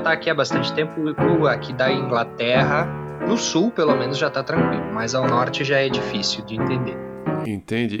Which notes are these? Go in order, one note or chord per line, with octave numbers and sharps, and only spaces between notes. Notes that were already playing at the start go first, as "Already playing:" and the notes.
Already playing: F3 A3 C4 D#4
E3 A3 C#4 E4
D2 D3 F3 G#3
D3 F#3 A3
D2 D3 F#3 A3 C4
F3 A#3 D#4
B2 G#3 C4
E2 C3 E3 G3 B3
C#3 E3 G#3 C4 E4
C2 B2 G#3
C2 C3 F3
D#3 F#3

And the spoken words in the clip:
tá aqui há bastante tempo, o aqui da Inglaterra, no sul pelo menos já tá tranquilo, mas ao norte já é difícil de entender. Entendi.